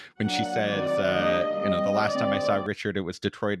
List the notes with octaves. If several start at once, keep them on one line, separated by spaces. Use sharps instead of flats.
F#3 A#3 D4 F#5
D#3 F#3 C4 D5
G3 A#3 D4 D#5
G3 C4 D#5
D3 A3 C4 D5